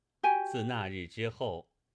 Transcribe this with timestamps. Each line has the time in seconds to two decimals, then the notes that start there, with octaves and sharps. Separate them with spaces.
0.23 F#4 G4 G5 G#5